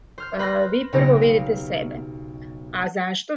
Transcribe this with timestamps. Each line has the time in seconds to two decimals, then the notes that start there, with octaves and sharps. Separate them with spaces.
0.18 C5 F6 G6
0.39 B4 C5 B5 C6 A#6
0.92 B1 C#3 B3 D#4 G4 A#6
1.22 F5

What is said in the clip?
e, vi prvo vidite sebe. A zašto?